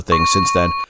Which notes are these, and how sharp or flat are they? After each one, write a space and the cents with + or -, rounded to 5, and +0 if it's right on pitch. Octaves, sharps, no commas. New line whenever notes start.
C#6 -5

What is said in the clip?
things since then.